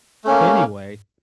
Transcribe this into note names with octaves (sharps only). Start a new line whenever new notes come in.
A3 A#3 C#4